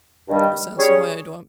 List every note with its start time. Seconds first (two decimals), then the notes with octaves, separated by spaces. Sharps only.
0.27 G2 D#3 G3
0.77 G3 C#4 G#4 C#5